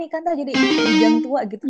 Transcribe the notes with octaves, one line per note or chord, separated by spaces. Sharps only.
C4
G4
D#4
A#4
D#4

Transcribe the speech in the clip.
nih kan jadi bujang tua gitu.